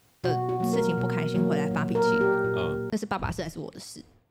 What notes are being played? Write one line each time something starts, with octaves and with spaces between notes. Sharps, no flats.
B2 F#4
F#4
F#3 A#3
A#4
B2
F#3 A#3
A#2
A#4
A#3
G4
A#2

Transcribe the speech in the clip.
的事情不开心回来发脾气，嗯，那是爸爸事还是我的事？